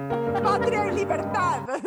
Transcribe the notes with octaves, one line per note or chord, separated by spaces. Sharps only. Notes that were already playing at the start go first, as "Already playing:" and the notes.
Already playing: C#3
A#3 A#4
G2 A#4
G3 B4
G2
G2
G2
G2 D#5
G5
G3
B5
C#3 A#5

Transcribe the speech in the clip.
Patria y libertad.